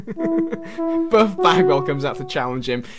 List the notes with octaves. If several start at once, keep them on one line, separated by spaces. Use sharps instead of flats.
E4
E4
F#4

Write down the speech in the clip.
Buff Bagwell comes out to challenge him,